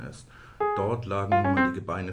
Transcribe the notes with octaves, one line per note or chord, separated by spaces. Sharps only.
G#4
F4
C#4
C4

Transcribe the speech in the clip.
ist. Dort lagen nun mal die Gebeine